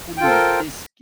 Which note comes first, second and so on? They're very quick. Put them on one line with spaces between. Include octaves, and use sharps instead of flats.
G5 F4 A4 C5 A#4